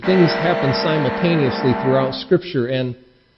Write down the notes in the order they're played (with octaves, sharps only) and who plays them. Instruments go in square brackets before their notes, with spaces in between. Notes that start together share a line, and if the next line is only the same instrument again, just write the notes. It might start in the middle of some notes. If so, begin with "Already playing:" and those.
[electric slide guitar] G3 A3 C4 A#4 E5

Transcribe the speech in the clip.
Things happen simultaneously throughout Scripture, and